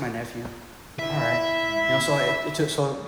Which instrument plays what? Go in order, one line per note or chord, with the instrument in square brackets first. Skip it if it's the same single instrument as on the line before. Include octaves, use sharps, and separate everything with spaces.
[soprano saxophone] E4 [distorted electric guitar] E5